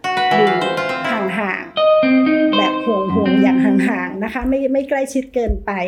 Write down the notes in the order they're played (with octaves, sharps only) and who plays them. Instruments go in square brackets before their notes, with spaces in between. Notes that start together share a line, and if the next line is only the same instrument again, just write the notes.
[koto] F#4
B4
E3
F5
C5
F4
C4
E4
[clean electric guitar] D#5
C4
D#4
C5
F#2
C4